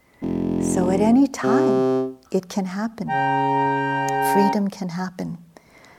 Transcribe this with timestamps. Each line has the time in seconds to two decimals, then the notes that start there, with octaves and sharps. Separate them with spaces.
0.22 F1
1.43 C3
3.09 C#3 G5 A#5